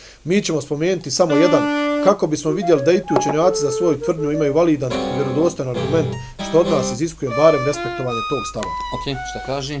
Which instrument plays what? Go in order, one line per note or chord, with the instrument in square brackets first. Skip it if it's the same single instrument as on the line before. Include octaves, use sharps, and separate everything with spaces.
[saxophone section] D4
[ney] F#4
F5
C#5
G#5
A4
A#4
A4
D5
[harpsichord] F#2 C#3 G3 B3 C4 C#5
B1 G2 E3 G4
A#5
G3 D#4 E4
G3 C4 D4 D#4
[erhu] D5
F4
D#6
B5
F#5